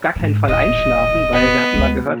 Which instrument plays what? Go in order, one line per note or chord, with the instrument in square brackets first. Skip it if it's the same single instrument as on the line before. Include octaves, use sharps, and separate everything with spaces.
[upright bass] G#2 D#3
[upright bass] D#1 A1 [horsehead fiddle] D#5
[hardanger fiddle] B3
[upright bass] D2 G#3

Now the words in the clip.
gar keinen Fall einschlafen, weil wir hatten mal gehört,